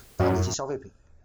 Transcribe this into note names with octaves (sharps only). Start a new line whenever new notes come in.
F#2